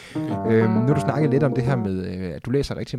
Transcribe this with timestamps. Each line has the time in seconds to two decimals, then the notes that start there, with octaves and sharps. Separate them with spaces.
0.15 D#3
0.30 G2
0.45 A3
0.61 F#3
0.76 A3
0.91 G2
1.06 A#2
1.21 A#3
1.36 A#2
1.52 A#3
1.67 F#3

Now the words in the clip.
Okay. Øhm, nu har du snakket lidt om det her med, øh, at du læser rigtig